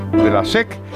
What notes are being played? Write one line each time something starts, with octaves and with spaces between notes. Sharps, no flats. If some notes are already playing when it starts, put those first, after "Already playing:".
E4